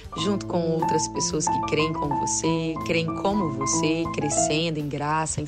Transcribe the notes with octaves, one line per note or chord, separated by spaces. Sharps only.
D6
A2 C6
F3
A2 A5
F3 B5
A2 A5
D6
E3 C6
B5
A2 A5
E3 B5
A2 C6
E3 D6
B5
A2 C6
C6
E3 B5
A2 C6
G#5
E5
E3 F5